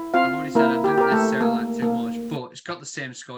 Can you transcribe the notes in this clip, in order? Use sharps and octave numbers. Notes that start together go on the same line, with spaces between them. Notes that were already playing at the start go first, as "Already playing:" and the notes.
Already playing: E4
C4 F4 F5
A#3 E4 A#4
G4
G4 A#4
A3 A4
A#3
A#3